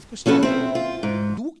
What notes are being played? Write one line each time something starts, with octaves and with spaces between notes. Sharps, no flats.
F3 C#4 F#4 A4 B4
C4 E5
F4
G#2